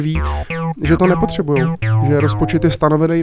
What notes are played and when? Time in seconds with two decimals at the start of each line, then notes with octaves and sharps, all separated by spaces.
0.15 D2
0.50 E3
0.85 D#2
1.04 E3
1.56 E3
1.82 A2
2.20 G#2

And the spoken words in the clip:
ví, že to nepotřebujou že rozpočet je stanovený